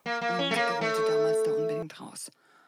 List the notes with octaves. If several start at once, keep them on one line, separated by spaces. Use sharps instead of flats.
A#3
A#3
C#4
A3
A#3
A3